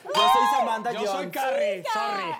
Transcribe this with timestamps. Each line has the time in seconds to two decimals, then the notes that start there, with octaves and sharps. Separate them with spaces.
0.15 A#5 C6 D#6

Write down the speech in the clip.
Yo soy Samantha Yo Jones. soy Carrie, sorry.